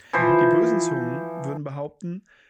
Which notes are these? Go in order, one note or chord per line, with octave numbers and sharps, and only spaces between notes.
E3 F3 C5